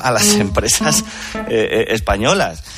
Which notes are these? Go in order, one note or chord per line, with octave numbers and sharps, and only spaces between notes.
G#3
A3
A3